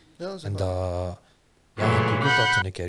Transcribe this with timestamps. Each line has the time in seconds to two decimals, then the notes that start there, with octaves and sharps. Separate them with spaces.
1.77 A#2 C#3 E3 F#3 A3
2.22 F#5 B5 G6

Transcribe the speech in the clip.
dat En dat... Ja, gegoogeld dat toen een keer.